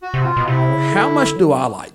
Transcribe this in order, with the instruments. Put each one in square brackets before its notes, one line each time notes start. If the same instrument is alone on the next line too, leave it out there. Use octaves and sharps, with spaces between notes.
[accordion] F#4
[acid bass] C3
[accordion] F4
[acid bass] B2
[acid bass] C3 [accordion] E4
[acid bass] C#3
D3
F#3